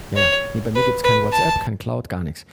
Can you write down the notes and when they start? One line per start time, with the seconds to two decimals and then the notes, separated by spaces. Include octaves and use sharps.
0.16 C#5
0.75 B4
1.04 B4
1.33 A5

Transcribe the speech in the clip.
Ja, ja. Nee, bei mir gibt's kein WhatsApp, kein Cloud, gar nichts.